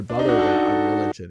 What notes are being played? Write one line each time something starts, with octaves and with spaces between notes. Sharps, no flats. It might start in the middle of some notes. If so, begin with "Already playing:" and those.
D4
D#4
F#4
A4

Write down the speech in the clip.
brother about Unreal Engine.